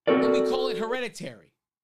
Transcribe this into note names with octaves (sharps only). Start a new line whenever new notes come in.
C4 F#4 A4 A#4 D5